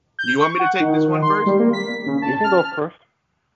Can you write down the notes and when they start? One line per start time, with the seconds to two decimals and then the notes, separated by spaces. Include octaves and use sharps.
0.19 G6
0.40 C#6
0.59 F#5
0.80 D#3
1.01 D#3
1.22 C6
1.46 G3
1.59 A#3
1.73 B6
2.06 C#3
2.22 A5
2.44 F6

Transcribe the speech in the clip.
you want me to take this one first? You can go first.